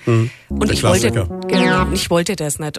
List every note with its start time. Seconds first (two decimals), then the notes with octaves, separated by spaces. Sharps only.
0.50 C#2
0.89 A#2
1.30 F#3
1.53 F#3 B3
1.78 C#2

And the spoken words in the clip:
Mhm. Und der ich Klassiker. wollte genau, und ich wollte das nicht.